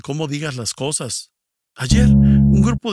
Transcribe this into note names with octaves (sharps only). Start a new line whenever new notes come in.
C#2